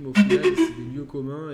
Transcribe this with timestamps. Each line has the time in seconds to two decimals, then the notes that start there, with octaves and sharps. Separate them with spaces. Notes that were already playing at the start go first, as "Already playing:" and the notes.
0.16 G#3
0.30 F#4
0.43 F#4
0.57 E4